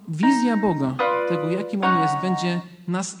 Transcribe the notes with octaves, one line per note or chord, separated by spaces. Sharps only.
D#4
F4 B4 D5 D#6
C#4 D#4 C#5 F#5